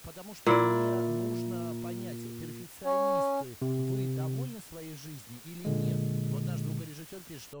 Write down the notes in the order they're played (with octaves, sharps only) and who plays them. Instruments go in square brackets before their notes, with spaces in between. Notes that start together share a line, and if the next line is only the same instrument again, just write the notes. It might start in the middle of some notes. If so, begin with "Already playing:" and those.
[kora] A#2 E4 D5
[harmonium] C#4
[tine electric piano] C3
A#2 D3 G#3